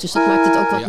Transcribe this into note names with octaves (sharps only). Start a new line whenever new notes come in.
E4 A#4 G#5